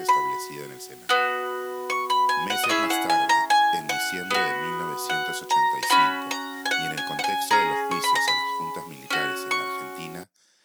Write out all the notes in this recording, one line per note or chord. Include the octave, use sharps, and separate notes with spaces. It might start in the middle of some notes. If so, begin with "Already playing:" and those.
Already playing: F#4
B5
B3 F#4
C#6
B5
G#5
F#5
D#5
C#4 E4 G#4 E5
F#5
G#5
A#5
G#5
F#5
B3 F#4
F#5
A#5
A#5
C#4 F#4 B5
A#5
G#5
F#5
G#5
F#5
G#5
C#4 G#4 A#5
C#6
B5
A#5
B5
C#4 F#4
C#6